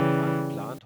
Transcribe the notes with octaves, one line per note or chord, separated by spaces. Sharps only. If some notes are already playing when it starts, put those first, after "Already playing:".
Already playing: C#3 E3 G3